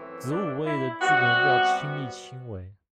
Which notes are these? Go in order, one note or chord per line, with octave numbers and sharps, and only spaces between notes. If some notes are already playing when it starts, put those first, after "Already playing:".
Already playing: F#2 E3 A3 C4
D4
E4
C3 G3 B3 F#4